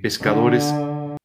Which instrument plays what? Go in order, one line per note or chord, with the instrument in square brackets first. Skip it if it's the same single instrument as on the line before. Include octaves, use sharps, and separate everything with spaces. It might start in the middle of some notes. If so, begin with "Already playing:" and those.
[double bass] D3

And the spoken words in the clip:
pescadores